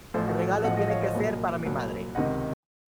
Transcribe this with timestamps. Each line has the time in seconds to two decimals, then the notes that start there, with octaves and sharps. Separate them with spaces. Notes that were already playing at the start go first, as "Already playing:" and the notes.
0.14 A1 A2 F3 A4 C5
0.26 F#4
0.39 A4
0.64 A1 A2 F3 D#5 F#5
0.77 D#5 F#5
0.89 C#5 F5
1.02 C5 D#5
1.14 C2 A#2 F#3
1.65 C2 A#2 F#3
2.15 C#2 C3 D#3 D#5 F#5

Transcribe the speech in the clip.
El regalo tiene que ser para mi madre.